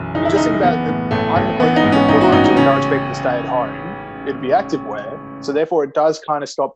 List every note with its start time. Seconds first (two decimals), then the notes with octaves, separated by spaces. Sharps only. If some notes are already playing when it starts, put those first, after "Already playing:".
Already playing: B1 F#2 E3
0.15 F#1 D#4
0.25 E4
0.36 F#1 D#4
0.63 E3 B3
0.87 A2
1.11 A1 A3
1.36 A1
1.60 E3 B3
1.76 D#4
1.83 G#2
1.92 C#4
2.08 A1 D#4
2.21 F#4
2.32 A1 D#4
2.44 D#4
2.56 C#3 C#4